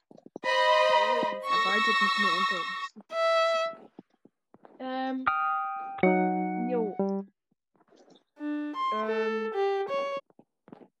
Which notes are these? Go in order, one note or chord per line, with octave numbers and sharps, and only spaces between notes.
C5 D#5 B5
C#6 E6 A#6
E5
G5 D#6 F6
F#3 D#4 F#5
G3
D4
C6
A4
G4
C#5